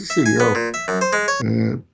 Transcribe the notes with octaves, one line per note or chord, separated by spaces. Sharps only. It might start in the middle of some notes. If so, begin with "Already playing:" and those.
E5
G#5
B3
A#2
E5
F#2
C5
G#3
C#5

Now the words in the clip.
e serial. É,